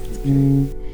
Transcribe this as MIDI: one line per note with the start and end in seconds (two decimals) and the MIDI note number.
0.25 0.61 49